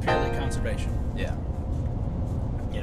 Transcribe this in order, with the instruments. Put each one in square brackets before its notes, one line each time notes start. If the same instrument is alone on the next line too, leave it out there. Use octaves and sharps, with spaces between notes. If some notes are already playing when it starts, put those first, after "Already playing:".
[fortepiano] A#3 F4 C5 D#5 G5 A5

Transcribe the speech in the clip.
purely conservation. Yeah. You